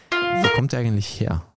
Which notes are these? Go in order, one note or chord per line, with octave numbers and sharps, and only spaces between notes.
F4
A#4